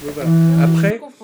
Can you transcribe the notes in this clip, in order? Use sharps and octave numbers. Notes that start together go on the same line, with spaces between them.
E3